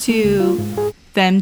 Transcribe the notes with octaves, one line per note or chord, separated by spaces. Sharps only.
A3
C#2
F4
G#2
G#4